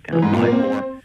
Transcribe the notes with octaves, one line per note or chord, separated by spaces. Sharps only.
E3
G#2
A#2
A#3
C4